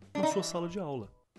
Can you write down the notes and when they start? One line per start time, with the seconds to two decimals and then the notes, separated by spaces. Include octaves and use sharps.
0.15 D4
0.23 D#4
0.31 E3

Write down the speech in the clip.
na sua sala de aula.